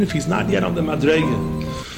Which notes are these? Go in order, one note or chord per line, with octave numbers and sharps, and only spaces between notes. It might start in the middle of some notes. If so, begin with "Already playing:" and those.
Already playing: A#2 F3 A3
E5
A#2 F3 A3
F#2 D#3 G3 A#3
B4
F#2 D#3 G3 A#3 C5
C3 C5